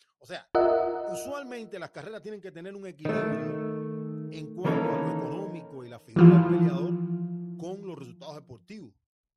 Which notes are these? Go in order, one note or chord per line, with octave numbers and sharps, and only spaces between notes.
F4 A#4 D#5 E5 F#5
D#3 A3
D#3 E3 A#3 C#4 D#4 A4
E3 F3 F4